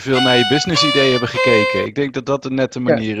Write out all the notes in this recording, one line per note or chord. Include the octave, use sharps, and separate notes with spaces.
F#5
D5
C5